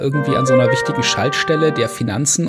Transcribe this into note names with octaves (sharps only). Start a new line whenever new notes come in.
A#2 G3 A#3 C5
D5
C5
A#4
A#2 G3 A#3 G4
A#4
G4
A#2 G3 A#3